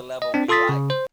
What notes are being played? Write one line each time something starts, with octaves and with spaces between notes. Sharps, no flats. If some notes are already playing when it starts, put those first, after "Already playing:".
D#5
C4 D4
F4 A4 C6 D#6 A6 B6
C#3
C5